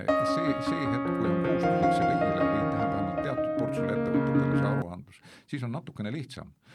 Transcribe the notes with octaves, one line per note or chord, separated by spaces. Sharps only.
C#4 D#5
C#4
C#4
C#4
C#4
F3
F3
F3
D#3 F5
C#4 F5
D#3 F5
D#3 D#5
C#4 D#5
D#3
D#3 F5
C#4
D#4 D#5
D#4
C#3
A#3
A#3
C#3
C#3
C#3